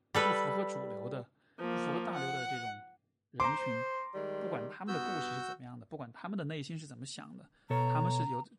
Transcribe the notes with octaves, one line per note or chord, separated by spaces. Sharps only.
G3 A4 B4
F3 A#3
F#5
C5 A#5 C6 D6
D#3 G3 G#3
G2 B3 F#4 E6 G6
B2 A4 C#5 A#5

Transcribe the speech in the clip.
不符合主流的、不符合大流的这种人群。不管他们的故事是怎么样的，不管他们的内心是怎么想的，他们是有